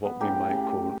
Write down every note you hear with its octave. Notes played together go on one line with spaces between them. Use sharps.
B3
A2 C#3 G4 A#5
C#3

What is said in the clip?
what we might call